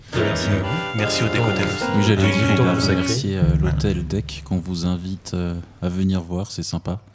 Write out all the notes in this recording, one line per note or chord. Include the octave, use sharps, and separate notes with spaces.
E3 C#4 D#4 A#4
D4 G4 B4 F5
D3 F3 G3 G#3
A#3 C4 B4 A#5
C#4
C#2 D#3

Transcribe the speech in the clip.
merci à vous. Merci au Deck Hotel aussi. Oui, j'allais remercier l'hôtel Deck qu'on vous invite à venir voir, c'est sympa.